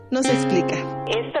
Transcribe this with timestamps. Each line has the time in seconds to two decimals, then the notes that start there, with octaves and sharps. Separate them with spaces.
0.25 C#3 C4